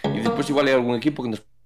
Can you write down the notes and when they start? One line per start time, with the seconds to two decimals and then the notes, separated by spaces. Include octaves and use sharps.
0.05 C#2
0.26 A#3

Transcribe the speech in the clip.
y después igual hay algún equipo que nos